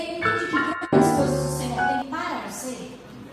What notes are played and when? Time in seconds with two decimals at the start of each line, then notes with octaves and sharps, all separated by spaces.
0.22 E6 F#6 G#6 A6 C#7
0.53 C6 C#6 F6 A#6
0.92 D#3 A#3 B3 D4 E4 G4
1.16 D2 C4
1.77 F#5 G#5 F#6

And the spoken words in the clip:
entende que grandes coisas o Senhor tem para você?